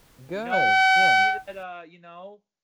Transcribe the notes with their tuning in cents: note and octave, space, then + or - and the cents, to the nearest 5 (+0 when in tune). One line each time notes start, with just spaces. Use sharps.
F#5 +45